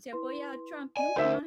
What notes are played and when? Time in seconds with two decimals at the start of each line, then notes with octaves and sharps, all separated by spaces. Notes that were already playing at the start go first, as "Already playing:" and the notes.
0.13 E4 B4 C6
0.97 D5 D#5 G#5
1.16 D2 D#4 A#4 C5 E5